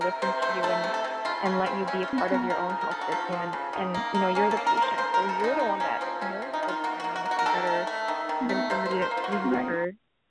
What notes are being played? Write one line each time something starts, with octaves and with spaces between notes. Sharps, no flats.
C3 A#4
C3 C5
A3 C5
A3 A4
C3
A4
C3
C#3 F4
C#3 C#4
C#3 C4
A3 C#4
F4
C#3
F#4
C#3
A#4
F3 A#4
C#3
A#4
C#3 A4
F#4
F3 A4
F3
C#3
D#3
A#3
A#3
A#3 C#4
A4
A#3
A#4
A#3 C5
C#3 C5
A#4
C#3
A4
C#3 D#4
A#3 D#4
A#3 C#4
F3 C4
C3 C#4
C3
D#4
D#3
F4
A#3 F#4
F#4
A#3
F#4
A#3
F#4
A#4
D#3 A4
A3
A3
D#3
D#3
A3
A#3 C5
C5
A#3
C5
A#3
F4
F#4
A#3 F4
D#3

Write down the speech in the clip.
listen to you and and let you be a part mm-hmm. of your own healthcare team and and you know you're the patient so you're the one that knows what's going on with you better than right. somebody that sees you right. for